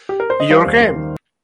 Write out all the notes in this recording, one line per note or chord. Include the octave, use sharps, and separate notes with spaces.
G4
A#4
C5
D#5
G3 C5 F5
D#2
D#2
D#3